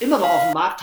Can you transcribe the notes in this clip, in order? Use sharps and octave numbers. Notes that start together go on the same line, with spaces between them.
F5